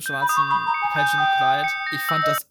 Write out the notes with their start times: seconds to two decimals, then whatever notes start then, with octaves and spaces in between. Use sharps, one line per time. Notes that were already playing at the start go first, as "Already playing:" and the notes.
0.06 G6
0.22 B5
0.29 D#6
0.36 C#6
0.51 B5 D#6
0.67 A#5
0.74 C#7
0.82 G#5
0.96 G#5 G6
1.18 G5 D#6
1.41 D#6
1.64 C#7
1.87 A#6
2.09 E6
2.23 D#5